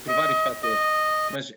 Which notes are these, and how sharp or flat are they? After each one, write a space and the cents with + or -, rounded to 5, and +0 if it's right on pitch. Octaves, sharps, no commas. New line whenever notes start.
D#5 +30
D#5 -10